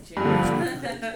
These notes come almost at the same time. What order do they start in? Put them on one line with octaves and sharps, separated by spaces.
G2 A#2 D3 F3